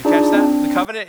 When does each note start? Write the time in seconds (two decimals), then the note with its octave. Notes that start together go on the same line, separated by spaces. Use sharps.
0.05 D4 D#4 F4 G#4 D5 A5
0.33 C4 D4